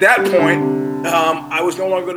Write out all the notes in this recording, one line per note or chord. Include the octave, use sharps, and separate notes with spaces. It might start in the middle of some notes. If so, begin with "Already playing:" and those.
G3
D3
C3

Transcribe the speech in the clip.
that point, um, I was no longer going